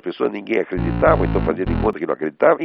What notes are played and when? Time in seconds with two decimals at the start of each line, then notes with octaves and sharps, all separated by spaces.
0.77 A#1
1.07 A1
1.66 E1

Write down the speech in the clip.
pessoas, ninguém acreditava, então fazia de conta que não acreditava.